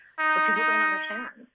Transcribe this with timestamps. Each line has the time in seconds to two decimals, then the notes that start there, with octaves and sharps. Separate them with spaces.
0.19 D#4
0.55 D#4